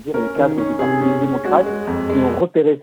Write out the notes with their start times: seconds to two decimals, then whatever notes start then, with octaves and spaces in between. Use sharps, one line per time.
0.14 C#4 A#4
0.36 D#3
0.58 C#4
0.79 C3 G#4
1.01 C#4
1.23 C#4
1.45 G#3 F#4
1.66 G#3
1.87 F2
2.09 G#3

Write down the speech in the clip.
dire, les cadres du Parti démocrate qui ont repéré